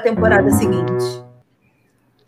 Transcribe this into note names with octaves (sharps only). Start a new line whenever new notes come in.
F2
B2
C#3
G#2
B2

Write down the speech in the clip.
temporada seguinte?